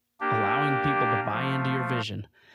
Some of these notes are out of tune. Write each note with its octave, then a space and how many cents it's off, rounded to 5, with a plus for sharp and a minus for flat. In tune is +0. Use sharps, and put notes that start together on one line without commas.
A#3 +0 D4 +0 G4 -5
F3 +10 A3 +15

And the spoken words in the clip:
allowing people to buy into your vision